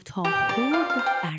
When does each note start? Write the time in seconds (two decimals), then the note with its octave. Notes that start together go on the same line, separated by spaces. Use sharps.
0.24 G4 G5
0.49 D5
0.73 F4 F5
0.90 F5
0.99 C5
1.06 G5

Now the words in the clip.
تا خورد بر